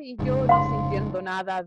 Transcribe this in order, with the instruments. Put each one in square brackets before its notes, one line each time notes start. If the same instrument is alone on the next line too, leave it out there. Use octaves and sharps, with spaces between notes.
[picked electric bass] F1 G#2 C#3
[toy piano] F5 C6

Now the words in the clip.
y yo no sintiendo nada